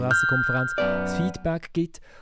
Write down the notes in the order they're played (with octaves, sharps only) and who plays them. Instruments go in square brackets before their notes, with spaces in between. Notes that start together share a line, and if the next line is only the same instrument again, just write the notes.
[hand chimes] F6 G6
[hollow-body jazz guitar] F#2 B3 D5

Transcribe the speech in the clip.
Pressekonferenz, das Feedback gibt